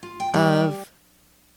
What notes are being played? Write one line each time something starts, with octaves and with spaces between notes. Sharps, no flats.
F4
G5
G3